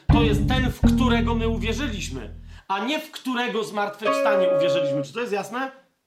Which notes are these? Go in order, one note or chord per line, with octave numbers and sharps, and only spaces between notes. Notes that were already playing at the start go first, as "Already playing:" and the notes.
G1 C#2 A2 D4
E1 D#2 A#3
C#4 C#5 D#5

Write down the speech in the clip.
To jest ten, w którego my uwierzyliśmy, a nie w którego zmartwychwstanie uwierzyliśmy. Czy to jest jasne?